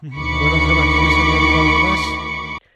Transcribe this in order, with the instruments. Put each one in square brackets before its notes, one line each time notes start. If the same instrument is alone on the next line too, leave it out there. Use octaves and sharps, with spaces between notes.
[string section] D2 D#3 B5 C#6 D6 C#7